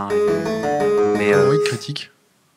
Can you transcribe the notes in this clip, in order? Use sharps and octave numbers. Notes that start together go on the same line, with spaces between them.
G#3
E3
A3
D3
G#3
G#2
G#3
G#4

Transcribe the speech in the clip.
Hein, mais, Comment euh, ils critiquent?